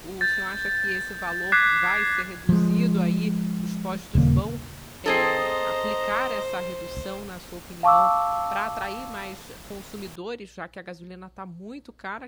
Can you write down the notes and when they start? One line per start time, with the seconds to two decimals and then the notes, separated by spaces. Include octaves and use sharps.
0.21 G6 A6
1.52 D6 F#6 G#6 B6 C7
2.49 F3 G#3
4.15 D#1 C#3 A#3
5.06 C4 G#4 A4 C5 D#5 A#5
7.83 F5 A5 C#6 D6 E6